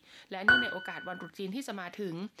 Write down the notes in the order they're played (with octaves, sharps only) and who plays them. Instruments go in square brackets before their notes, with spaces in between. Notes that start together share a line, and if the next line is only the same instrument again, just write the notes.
[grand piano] F#6